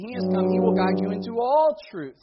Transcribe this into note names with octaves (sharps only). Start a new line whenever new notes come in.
G2 F#3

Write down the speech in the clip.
He has come, He will guide you into all truth.